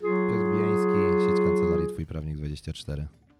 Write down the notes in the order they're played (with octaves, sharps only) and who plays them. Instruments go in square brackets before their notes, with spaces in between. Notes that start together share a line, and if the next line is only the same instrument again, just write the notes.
[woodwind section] F#3 F4 G#4